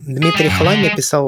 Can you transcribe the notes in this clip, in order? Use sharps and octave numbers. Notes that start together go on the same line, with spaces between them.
G#4
G3
F#2
D3
G#3